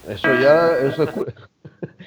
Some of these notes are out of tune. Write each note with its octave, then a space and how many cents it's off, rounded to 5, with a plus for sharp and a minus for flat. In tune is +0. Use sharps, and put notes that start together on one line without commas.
A#3 +0 E4 -40 B4 +0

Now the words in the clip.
Eso ya, eso es...